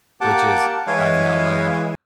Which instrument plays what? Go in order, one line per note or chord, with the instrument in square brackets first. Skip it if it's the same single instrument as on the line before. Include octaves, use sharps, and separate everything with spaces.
[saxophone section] A#3 G4 [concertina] F#5 A5 D6
[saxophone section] E3 G#3 [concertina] C#5 F5